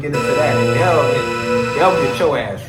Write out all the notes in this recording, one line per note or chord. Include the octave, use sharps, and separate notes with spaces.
A#2 B4 E6 D#7 E7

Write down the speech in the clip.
get into that, and they'll and they'll get your ass